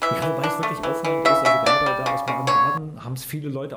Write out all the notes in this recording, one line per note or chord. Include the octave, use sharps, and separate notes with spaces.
E3 E5
E3
D4
A3
E3
E3
C#3 E5
C#3 E5
D4 D5
G3
C#3
C#3
D3 C#5